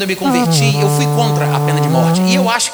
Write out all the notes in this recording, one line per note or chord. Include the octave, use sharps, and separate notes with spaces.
C#4
B3
E3
C#3
D3
E3
F#3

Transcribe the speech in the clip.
eu me converti, eu fui contra a pena de morte. E eu acho